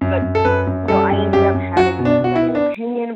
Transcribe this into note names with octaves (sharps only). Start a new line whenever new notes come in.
F#2
F#2
A4
F#2 B4
F#2
G3 A4
F#2
F#2 G4
F#2
F#3 F#4
B2
D4
B2 F#4
E4
B3
D4